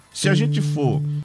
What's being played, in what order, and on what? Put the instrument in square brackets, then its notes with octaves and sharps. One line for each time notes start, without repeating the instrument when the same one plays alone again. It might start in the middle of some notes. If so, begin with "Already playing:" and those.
[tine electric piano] D3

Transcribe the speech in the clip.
Se a gente for